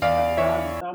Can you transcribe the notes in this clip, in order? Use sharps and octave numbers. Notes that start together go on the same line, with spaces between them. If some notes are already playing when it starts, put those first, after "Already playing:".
E2 D5 F5
E3 C#5 E5